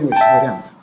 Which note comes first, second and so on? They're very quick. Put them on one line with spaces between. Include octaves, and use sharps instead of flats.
G5 A5 E5